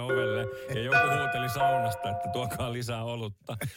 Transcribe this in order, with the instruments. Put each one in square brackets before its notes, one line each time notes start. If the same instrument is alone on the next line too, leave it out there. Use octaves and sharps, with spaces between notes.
[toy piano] G4 C5
[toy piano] B4 F5 D6 [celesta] F#6 D#7
[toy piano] C5 A#5 [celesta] F5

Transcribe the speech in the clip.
ovelle ja joku huuteli saunasta, että tuokaa lisää olutta.